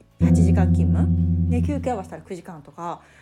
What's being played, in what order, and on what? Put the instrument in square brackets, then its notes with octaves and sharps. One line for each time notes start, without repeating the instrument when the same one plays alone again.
[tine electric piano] F2 E3 F3 B3